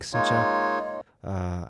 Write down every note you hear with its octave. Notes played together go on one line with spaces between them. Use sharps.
G#3 A#3 D#4 F4 C#5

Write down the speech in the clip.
гэсэн чинь аа